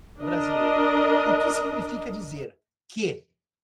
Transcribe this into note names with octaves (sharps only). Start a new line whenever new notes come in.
D4 A#4 D#5